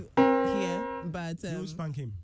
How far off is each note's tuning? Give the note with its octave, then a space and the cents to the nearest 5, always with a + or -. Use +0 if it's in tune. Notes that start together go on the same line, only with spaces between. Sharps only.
C4 +30 A#4 +40